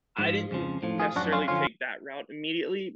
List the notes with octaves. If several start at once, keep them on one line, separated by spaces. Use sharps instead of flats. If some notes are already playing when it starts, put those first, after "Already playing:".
G#2 F3
F2 C#3 F3
A2 F3
F4 G#4
F#2 F3 D4 F#4
C#4 F4
D3 F3 C#4 F4